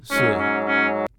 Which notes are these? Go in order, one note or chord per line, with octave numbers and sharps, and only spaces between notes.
G#2 F#3 C#4
C#4
C#4